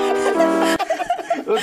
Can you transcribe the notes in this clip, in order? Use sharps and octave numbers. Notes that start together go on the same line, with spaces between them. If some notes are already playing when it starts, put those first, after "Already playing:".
Already playing: B3 D#4 G4
G3 A#3 C#4 E4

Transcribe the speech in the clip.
fea.